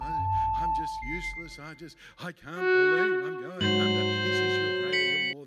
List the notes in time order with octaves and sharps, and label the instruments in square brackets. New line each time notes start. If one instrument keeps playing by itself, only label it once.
[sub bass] G1 [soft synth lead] A5
[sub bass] F#2
G#1
[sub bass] F1 [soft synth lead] C7
[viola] F#4
[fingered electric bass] G#2 [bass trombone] F#3 [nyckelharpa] C5 [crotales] F#7
[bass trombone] F#3
[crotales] B6 C#7 F#7